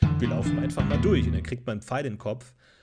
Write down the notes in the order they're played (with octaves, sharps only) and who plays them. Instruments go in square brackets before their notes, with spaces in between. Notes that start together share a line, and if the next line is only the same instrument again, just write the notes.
[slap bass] F2 D3 E3
A#2 D#3
D1 E3 D4
G1 C2 A2
D#2 A2 B3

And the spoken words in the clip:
wir laufen einfach mal durch und dann kriegt man einen Pfeil in den Kopf.